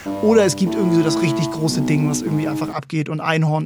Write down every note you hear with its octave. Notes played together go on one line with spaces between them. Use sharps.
G2
A2
B1
G#2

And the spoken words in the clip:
oder es gibt irgendwie so das richtig große Ding, was irgendwie einfach abgeht und Einhorn